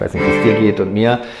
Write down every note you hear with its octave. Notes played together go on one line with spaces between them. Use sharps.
D3 G3 D4 A4 C5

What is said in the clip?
weiß nicht, wie es dir geht und mir.